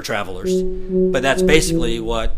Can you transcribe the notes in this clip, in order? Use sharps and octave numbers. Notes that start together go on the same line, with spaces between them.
F#3
F#3
F#3
E3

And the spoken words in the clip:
travelers, but that's basically what